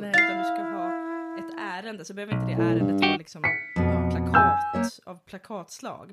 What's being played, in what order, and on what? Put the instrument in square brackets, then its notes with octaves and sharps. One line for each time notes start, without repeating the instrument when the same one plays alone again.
[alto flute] E4 [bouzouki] F5 [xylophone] A6 C7
[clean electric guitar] B1
[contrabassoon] A2
G2
[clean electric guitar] F#4 G4
[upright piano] B6 C#7
[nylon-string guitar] F2 B2
[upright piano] G#5 E6 G6
[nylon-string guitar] A#3 C#5 E5